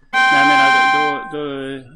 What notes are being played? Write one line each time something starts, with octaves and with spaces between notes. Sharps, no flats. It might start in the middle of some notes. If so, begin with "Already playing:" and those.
G5 C6